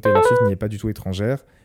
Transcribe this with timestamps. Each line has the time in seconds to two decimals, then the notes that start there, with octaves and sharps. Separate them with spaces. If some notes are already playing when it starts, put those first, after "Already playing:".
0.05 C5
0.15 A4
0.25 B4